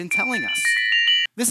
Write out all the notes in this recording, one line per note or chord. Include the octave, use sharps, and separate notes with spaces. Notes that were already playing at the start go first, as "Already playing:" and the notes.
D7
A6
F#7
A#6
B6
F7
F#7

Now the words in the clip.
in telling us. This